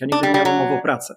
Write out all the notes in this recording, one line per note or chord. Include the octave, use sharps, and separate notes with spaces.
D4
G3
G3
F#3